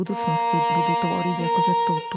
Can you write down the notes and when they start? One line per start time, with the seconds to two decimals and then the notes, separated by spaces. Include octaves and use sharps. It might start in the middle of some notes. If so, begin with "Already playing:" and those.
0.10 A#3
1.42 A#4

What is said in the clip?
budúcnosti budú tvoriť akože tú, tú